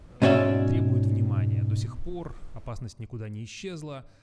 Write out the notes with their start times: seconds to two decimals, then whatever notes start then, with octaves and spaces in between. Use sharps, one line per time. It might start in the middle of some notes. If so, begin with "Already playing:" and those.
0.22 G#2 B2 C#4 C#5 D5 E5